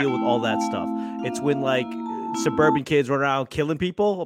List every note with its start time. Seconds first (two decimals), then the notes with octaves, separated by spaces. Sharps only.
0.04 A3 C4 E4 G5
0.33 A5
0.47 F5
0.61 A3 C4 E4
1.19 A#3 D4 F4 F5
1.32 E5
1.46 F5
1.77 A#3 E4
1.94 A#5
2.06 A5
2.34 A3 C4 E4
2.63 A5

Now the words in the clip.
deal with all that stuff. It's when like suburban kids run around killing people.